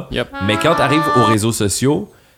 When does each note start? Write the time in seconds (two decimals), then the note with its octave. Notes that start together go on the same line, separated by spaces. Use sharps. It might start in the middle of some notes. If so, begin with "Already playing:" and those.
0.33 C#4
0.51 E4
0.64 C#4
0.70 D4
0.87 D4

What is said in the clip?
Yep. Mais quand tu arrives aux réseaux sociaux,